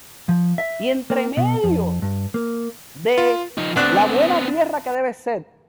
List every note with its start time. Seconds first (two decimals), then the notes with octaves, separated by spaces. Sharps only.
0.29 F3
0.58 E5
1.10 A#3
1.37 B2
1.64 F2
2.02 G2
2.34 A#3
3.18 F4
3.58 F3 D#4
3.76 D2 B3 C4 D4 F#6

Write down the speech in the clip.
Y entre medio de la buena tierra que debe ser